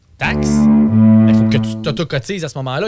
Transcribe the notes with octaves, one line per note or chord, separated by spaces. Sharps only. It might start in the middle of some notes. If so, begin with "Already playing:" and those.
D2
A2